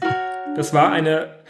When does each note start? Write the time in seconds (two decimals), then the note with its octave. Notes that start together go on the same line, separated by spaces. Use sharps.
0.02 E4 F#4
0.05 A#4 C#5
0.46 D4
0.58 E4
0.77 D4